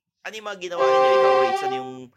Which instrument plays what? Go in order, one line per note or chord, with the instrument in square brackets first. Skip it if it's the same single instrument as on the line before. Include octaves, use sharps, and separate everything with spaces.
[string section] G4 [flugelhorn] C5